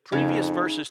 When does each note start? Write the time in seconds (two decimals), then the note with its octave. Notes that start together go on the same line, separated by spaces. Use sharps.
0.12 F2 C#3 D#4